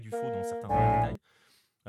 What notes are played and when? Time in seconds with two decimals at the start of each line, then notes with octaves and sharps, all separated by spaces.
0.12 A#3
0.69 A#1 A2 D3 G#5